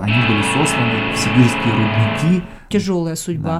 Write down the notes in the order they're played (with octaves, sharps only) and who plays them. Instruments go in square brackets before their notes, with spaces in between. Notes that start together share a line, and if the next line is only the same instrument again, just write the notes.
[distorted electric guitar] C#3 A3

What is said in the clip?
они были сосланы в сибирские рудники. Тяжелая судьба.